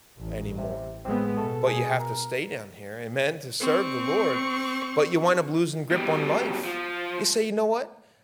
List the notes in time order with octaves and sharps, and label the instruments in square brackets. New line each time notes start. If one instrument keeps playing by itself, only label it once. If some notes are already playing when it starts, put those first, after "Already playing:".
[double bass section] A1
[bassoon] C3
[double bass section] A2 G#3 B3 [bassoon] C4
[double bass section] B2 [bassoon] A4
[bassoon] G#4
A#4
[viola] C4 C#6
[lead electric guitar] B2 G3
F3